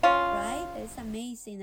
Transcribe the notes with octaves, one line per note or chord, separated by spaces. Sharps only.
C#4 F4